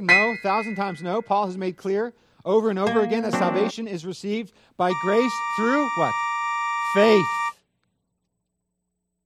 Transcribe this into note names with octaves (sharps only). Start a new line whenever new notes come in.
B6 C7 D#7
A#3
F#3 C4 D4
A#5 D6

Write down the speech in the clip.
No, thousand times no. Paul has made clear over and over again that salvation is received by grace through what? Faith.